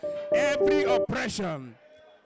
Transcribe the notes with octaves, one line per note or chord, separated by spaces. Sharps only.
D5
D5
G4
D5